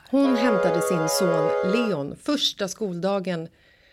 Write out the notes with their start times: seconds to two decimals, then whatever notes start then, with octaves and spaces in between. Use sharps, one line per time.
0.24 G#4 B4 C#5 D#5 F5